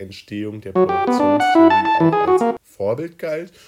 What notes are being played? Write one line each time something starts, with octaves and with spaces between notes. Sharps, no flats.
F#3
G4
B3
D4
F#5
E4
A5
A5
E3
G#4
F#4
A#3